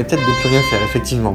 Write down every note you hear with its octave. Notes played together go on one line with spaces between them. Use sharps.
C5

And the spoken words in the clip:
est peut-être de plus rien faire, effectivement,